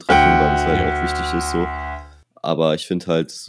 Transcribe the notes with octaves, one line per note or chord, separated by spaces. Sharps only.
D2 F#5 G5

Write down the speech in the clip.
treffen, weil das halt ja. auch wichtig ist so. Aber ich finde halt,